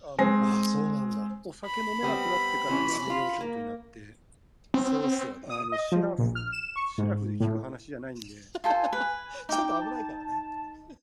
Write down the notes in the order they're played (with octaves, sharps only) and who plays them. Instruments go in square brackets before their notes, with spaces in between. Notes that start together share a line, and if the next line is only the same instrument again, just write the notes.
[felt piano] G#3 C4 G#5 A#6 C7
[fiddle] B5
[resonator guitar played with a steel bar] G3 B3 C4
C3 E3 C#4
F4
A#3
[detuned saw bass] C4
[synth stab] D#6
D#5
F3
A#1
F6
E7
C#6
G#2
A2
[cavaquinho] F4 A4 C5 [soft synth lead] G#5
[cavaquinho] B4
[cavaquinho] D#4 G5 [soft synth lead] D6
[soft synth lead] A5